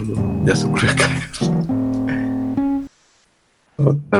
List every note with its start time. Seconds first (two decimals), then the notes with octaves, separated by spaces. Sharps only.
0.17 F2 A2 C#3 G3
0.52 A#2 D#3 G3
0.80 E2 C3
1.41 D3 E3 F#3 A#3
1.69 A2 C4
2.57 C#4